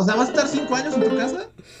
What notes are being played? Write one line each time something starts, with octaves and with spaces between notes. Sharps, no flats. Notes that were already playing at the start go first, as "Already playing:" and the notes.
A3 G4
F#4
D#4
E4
D#4 G4
D#3 G4
C4
A4
C4